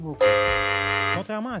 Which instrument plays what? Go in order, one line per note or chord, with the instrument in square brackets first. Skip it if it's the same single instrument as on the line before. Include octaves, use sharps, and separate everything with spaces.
[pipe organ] G2 G#4 [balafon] C5